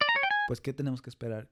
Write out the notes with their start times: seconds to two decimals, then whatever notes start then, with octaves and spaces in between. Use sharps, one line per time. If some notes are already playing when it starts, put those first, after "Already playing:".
0.01 D5
0.09 A#5
0.16 C#5
0.23 G5
0.31 G#5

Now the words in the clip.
pues ¿qué tenemos que esperar?